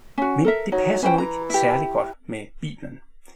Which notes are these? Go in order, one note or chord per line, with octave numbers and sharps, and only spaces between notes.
C#4 F#4
A4 A#4 E5
F#3 D#4
E3 C#4 C5 G5
A#5
E4 G4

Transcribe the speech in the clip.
Men det passer nu ikke særlig godt med Bibelen.